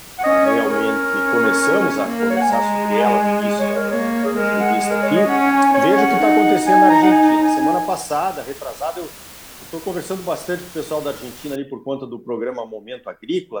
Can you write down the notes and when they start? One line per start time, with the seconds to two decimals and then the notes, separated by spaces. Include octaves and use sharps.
0.19 F#5
0.23 C#4 D#5
0.46 C#5
0.65 G#4
0.69 C#4 A#4
1.15 C#4
2.07 A#3
2.19 A#4
2.30 C#5
2.37 F#5
2.41 G#5
2.52 G#3 A#5
2.91 A#5
2.98 G#5
3.59 C#5
3.75 A#4
3.90 A#3 C#5
4.25 G#4
4.36 G#3 A#4
4.60 F#5
4.83 G#3
4.90 A#4
5.02 C#5
5.16 D#5
5.28 C#4 F#5
5.51 G#5
5.74 C#4 C#5
5.97 F#5
6.20 D#4
6.66 D#4 G#5
6.89 A#5
7.02 F#5
7.12 G#5
7.28 A#5
7.43 G#5
7.58 G#5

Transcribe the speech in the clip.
realmente começamos a conversar sobre ela no início da, da, da entrevista aqui, veja o que está acontecendo na Argentina. Semana passada, retrasada, eu estou conversando bastante com o pessoal da Argentina ali por conta do programa Momento Agrícola.